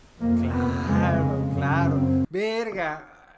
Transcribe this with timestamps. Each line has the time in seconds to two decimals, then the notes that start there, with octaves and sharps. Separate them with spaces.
0.20 F2 C3 A#3
0.52 B3
0.85 F2 C#3 G#3
1.49 F#2 C#3
1.82 C4